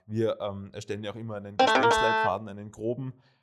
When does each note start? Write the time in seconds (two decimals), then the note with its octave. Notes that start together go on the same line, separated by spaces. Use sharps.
1.59 C4
1.67 A3
1.75 C3
1.83 A#3
1.91 A3